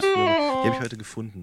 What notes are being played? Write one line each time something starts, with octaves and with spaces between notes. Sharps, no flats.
G4
F#4
E4
D4
C4